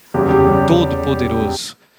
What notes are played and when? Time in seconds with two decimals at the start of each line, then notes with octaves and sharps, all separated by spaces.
0.14 E2 C#3 G3 G4
0.29 G4
0.45 E2 C#3 G3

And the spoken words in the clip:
o Todo-Poderoso.